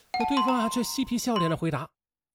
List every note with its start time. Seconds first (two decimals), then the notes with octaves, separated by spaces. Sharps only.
0.14 F#5
0.20 A5
0.37 C6
0.48 A#5
1.36 C6